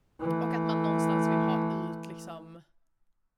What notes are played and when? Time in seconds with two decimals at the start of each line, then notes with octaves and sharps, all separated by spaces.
0.20 E3 A3